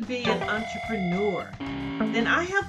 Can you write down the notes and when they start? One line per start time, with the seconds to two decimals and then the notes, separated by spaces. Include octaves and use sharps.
0.25 F3 B3 G4 D5
0.41 G4 E5 F5
1.61 C#4 G4
2.00 A3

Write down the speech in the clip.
be an entrepreneur? Then I have